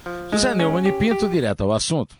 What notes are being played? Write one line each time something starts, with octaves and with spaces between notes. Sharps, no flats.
F3
G#3
C#4
G4
G4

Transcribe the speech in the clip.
José Neumann e Pinto, direto ao assunto.